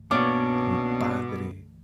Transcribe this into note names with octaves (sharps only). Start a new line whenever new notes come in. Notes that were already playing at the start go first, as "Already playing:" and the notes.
B2 A#3 B3 C#4 D4 C#5 D6